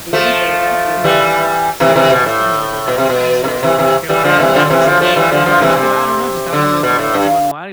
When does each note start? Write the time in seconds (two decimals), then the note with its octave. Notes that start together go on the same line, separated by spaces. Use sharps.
0.13 F3 A3
1.04 E3 G3
1.80 C3 E3
1.96 C3 E3
2.11 B2
2.26 A2
2.88 B2
2.98 C3
3.09 B2
3.44 C3
3.48 B2
3.63 C3 E3
3.78 C3 E3
4.09 E3 G3
4.24 D3 F3
4.40 C3 E3
4.55 D3 F3
4.65 D3
4.70 C3 E3
4.86 D3 F3
5.00 F3 A3
5.16 E3 G3
5.31 D3 F3
5.46 D3 F3
5.62 C3 E3
5.77 C3
6.53 D3
6.83 B2
6.99 A2
7.14 G2